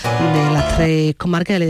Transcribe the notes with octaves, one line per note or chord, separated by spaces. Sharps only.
A#2 F#3 B3 D4 G#5
F4
A#3
D2 F4 E5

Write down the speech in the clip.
de las tres comarcas.